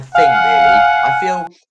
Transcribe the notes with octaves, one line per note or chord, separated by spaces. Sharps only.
F5 F#5 G#5